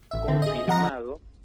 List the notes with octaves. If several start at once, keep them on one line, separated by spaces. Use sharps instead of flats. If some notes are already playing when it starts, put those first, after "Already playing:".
A1 E5
D3 C4
G#4 D#5
F3 F#5 A#5 A#6